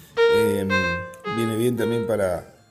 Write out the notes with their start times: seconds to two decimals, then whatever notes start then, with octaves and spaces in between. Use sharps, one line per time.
0.17 A#4
0.70 C5
1.24 G#4
1.78 A#4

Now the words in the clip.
Eh, viene bien también para